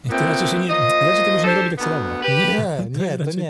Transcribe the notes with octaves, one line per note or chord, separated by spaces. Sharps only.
A#2 A3 B3 C4
A#2 F3 D#5
D4 G4 A4 C5
D2 B2 B3
G4 B4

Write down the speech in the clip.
I to raczej się nie, raczej tego się nie robi tak celowo. Nie, nie, to raczej nie.